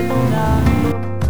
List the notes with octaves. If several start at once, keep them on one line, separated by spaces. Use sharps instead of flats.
B2
D#3
D#2 G#2 C3 E3
F2 A#2 D3 D4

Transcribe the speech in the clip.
luna